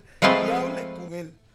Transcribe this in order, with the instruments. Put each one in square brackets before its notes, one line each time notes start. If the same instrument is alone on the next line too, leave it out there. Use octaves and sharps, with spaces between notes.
[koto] F3 G#3 A3 C4 B4 C5